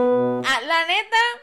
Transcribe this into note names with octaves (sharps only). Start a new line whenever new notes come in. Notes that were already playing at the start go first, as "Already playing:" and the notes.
Already playing: B3 B4
B2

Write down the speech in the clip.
Ah, la neta,